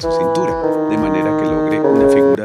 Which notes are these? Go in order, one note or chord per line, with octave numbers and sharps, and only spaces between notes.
E3
D#3
C#3